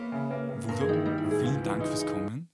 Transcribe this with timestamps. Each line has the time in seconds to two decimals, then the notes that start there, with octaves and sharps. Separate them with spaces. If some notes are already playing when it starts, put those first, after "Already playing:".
Already playing: A#3 B3 B4 C#5 E5
0.12 C#3
0.31 A#3
0.49 A#3
0.69 G2 A#4
0.81 G#4
0.87 D#3 D#4
0.93 E4
1.06 G3 D#4
1.18 E4
1.24 G#2
1.31 G#4
1.43 C#2
1.63 E3
1.80 D#4
1.99 D#4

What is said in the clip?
Wudo, Vielen Dank fürs Kommen.